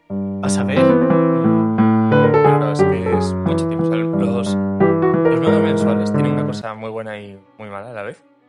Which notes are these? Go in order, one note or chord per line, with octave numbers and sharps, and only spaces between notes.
G2
G2
E3 C4
B3
C4
E3
A2
A2
D3 B4
A#4
A4
D3 G#4
F#2 G4
A4
F#2 G#4
E3
E3
G2
G2
E3 G4
F#4
E3
A#4
G#2 A#4
G#2
D3